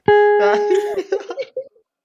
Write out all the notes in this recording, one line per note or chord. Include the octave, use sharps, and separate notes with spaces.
G#4